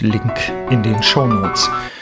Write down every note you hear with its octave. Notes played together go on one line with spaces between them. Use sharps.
B2
B2 E5
F#3
B2
G3
A5
G3 B5
C#6
G3
D6
B2 E6
C#6
B2 D6
E6